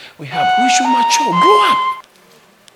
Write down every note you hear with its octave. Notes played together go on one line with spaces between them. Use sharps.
F#5
A#5
C6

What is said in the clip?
we have, we should mature, grow up.